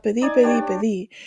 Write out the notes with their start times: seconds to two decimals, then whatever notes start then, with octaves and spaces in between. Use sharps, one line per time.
0.22 D#4 D5 G#5
0.43 D4 G4 C#5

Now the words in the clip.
Pedí, pedí, pedí.